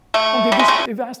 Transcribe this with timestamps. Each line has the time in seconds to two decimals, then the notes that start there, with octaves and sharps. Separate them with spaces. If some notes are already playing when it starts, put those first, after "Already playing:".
0.14 A3
0.52 G3
0.59 G#3
0.68 A3